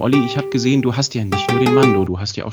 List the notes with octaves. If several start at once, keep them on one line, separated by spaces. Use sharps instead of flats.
G4
G4
G4
G#4
G4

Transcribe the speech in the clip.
Olli, ich habe gesehen, du hast ja nicht nur den Mando, du hast ja auch